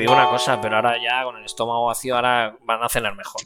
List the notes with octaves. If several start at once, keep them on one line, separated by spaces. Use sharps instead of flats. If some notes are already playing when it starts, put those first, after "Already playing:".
F#4 A4 D#5 C#6